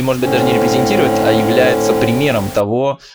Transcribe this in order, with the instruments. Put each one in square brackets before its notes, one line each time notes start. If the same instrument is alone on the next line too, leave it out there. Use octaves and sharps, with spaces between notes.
[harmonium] A2 D3 C4 C#4